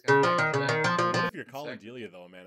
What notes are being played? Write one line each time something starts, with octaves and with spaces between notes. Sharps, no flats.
C#3
F3
D#3
C#3
D#3
F3
F3
F3